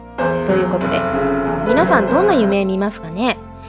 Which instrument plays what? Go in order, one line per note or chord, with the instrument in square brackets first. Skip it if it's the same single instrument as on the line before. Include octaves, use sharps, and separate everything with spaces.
[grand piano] E2 C5
F#3
F1
C#3
E2
B4
F#3
C5
F1 C5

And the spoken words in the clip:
ということで皆さんどんな夢見ますかね？